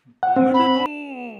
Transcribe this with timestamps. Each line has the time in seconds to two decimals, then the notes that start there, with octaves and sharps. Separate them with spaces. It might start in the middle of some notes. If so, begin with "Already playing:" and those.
0.23 F#5
0.36 C4
0.54 B5